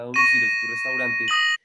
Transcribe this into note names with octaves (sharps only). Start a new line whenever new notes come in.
C#6 A#6 D#7
D#6 A#6 F#7